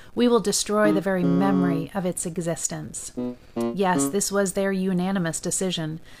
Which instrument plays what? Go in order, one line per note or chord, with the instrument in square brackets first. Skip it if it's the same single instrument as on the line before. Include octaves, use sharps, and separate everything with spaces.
[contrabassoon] D#3
C#3
B2
A#2
C#3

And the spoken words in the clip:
We will destroy the very memory of its existence. Yes, this was their unanimous decision.